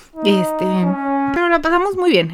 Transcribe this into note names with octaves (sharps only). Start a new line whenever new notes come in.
D#4
C#4